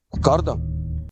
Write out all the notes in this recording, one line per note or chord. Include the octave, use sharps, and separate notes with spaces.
D1 D#2